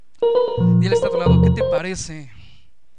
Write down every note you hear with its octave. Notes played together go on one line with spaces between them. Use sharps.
A#4
B4
A#4
A#2 F3
A#4
C5
B4
E2 C3 F3 A#4
A#4
C5